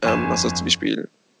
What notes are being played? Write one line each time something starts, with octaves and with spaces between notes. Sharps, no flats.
G1 F2 G#5 E7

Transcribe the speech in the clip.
Ähm, also zum Beispiel,